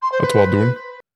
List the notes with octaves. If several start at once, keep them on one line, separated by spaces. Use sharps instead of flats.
C6
C5
B4